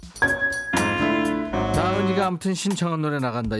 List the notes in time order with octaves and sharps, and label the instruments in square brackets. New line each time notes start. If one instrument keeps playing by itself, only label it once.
[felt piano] C#4 [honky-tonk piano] G#6
[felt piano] F2 G#2 [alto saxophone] F4
[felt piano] D3 A3 E4
[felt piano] G#1 [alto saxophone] F#3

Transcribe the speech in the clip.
나은이가 아무튼 신청한 노래 나간다.